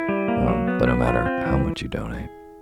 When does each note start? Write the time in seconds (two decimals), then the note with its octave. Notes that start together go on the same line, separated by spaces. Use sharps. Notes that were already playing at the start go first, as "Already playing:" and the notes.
Already playing: E4
0.09 G3
0.28 A#3
0.48 F#3
0.68 B3
0.87 B4
1.07 F4
1.26 C4
1.46 E3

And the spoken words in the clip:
Um, but no matter how much you donate,